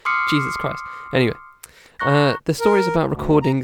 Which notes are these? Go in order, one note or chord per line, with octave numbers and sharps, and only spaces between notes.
C6 D6 D#6 F6 C7 C#7
A#5 C#6 F#6 A#6
A#4
D2
A#5